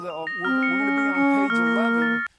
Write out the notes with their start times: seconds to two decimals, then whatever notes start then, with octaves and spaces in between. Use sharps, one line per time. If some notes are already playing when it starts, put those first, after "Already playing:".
Already playing: D#6
0.10 F7
0.27 A#6
0.45 C4 F6
0.63 C#7
0.80 C#4 C#7
0.98 F6
1.15 C#4 C#7
1.32 C#6
1.50 A#3 F6
1.67 A#6
1.85 F6
2.02 A6